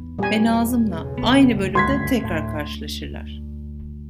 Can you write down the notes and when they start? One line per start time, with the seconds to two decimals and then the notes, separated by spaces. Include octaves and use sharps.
0.19 E2 A#2 G3 G#5
0.86 B1 C#3
1.23 F1 A#1
1.75 C#2 G2 D3 A3 F#4 C6 G#6 B6
2.23 A2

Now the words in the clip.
Ve Nazım'la aynı bölümde tekrar karşılaşırlar.